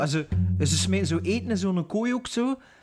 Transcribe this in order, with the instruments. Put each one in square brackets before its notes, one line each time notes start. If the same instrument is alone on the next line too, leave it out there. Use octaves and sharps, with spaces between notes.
[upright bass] F#2 F3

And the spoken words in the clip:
also, ze smijten zo eten in zo'n kooi ook zo.